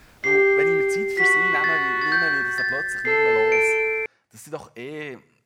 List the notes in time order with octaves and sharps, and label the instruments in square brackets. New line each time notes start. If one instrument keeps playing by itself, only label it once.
[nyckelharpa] G4 [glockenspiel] C7
[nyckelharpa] F#4 [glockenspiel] B6
[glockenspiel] A6
A6
G6
A6
[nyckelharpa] A4 [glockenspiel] C7
[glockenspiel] D7